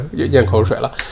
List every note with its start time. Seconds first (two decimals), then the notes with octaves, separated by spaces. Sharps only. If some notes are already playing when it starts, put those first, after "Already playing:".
0.13 F#2